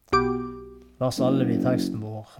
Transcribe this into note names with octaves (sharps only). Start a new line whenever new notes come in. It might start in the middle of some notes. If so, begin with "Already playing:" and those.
B1 G4 D6
F#1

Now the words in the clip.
Vers 11 i teksten vår.